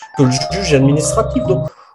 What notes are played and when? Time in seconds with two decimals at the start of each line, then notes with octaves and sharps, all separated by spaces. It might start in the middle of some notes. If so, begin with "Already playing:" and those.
0.02 A5
0.14 G5
0.27 F5
0.38 D#5
0.50 C2 D5
0.71 C5
0.82 C3 D#3 C5
0.92 D5
1.05 D#5
1.13 C2 D5
1.34 D#5
1.45 C3 D#3